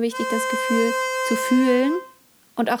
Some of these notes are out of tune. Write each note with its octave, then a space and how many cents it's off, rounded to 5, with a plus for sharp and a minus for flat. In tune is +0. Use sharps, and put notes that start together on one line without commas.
C5 -15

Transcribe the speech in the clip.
wichtig, das Gefühl zu fühlen und auch